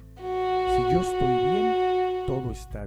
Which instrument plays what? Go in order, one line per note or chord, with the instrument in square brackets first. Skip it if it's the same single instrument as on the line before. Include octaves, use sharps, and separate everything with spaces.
[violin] F#4
F#4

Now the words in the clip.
Si yo estoy bien, todo está